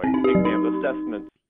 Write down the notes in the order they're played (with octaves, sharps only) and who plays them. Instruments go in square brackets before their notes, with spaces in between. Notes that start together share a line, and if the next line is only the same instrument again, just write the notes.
[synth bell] C4
D#4
G4
F#3
D#4